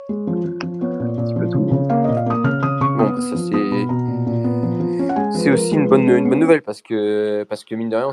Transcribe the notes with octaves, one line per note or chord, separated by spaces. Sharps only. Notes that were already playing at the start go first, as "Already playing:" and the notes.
Already playing: C#5
G#3
F3
F3
F3
B3 C#5
A#2
A#2
F3
C#3
C#3
A#3 F5
A#2 D#5
F5
A#3 D#6
C#3 F6
C#3 D#6
C#3 C#6
B3 D#6
B3
F3
B3 D#6
B2 B5
B2 A#5
A#2
A#2
B3
F3
F3
C#4
F#5
G#3 G#5
F3 B4
F3 A#4
G#3 B4
G#3
C#4
B3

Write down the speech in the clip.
Un petit peu tout le monde. Bon, bah ça c'est c'est aussi une bonne, une bonne nouvelle parce que, parce que mine de rien, on